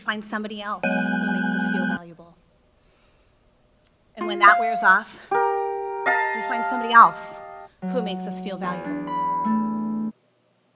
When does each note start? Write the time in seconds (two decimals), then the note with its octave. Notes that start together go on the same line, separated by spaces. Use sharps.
0.84 F#3 G#3 B3 G#5 F#6 G6
4.21 F4
4.47 F5
5.31 G4 A#4
6.06 D#5 F5 A5
7.82 F#3
8.63 E2
8.84 D4
9.07 B5
9.44 A3